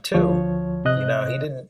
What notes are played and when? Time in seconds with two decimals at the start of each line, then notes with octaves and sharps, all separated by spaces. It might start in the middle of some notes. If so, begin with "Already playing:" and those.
0.14 D2 F3 C#5
0.85 C3 D#5 F#6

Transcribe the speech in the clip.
too. You know, he didn't